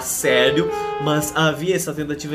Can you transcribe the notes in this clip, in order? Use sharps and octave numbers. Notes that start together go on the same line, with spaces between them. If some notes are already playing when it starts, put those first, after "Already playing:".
A4
G#4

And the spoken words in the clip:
sério, mas havia essa tentativa